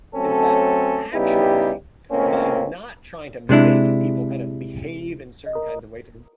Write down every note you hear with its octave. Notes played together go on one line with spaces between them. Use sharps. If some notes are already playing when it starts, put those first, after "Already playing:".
F#3 A3 C4 C#4 A4
C#3 G3 B3 D#4 E4 G4
C#2 A2 A#3 C4 C#4
C3 G#3 D4 E4